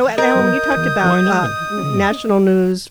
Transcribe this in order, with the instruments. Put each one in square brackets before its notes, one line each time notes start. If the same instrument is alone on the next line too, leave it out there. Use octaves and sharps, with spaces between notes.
[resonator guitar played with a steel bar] A#4 [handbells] D#5 [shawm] D#6 [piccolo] G6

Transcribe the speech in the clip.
know, Alan, when you talked about uh, national news